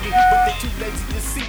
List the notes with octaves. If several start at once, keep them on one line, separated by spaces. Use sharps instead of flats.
F#5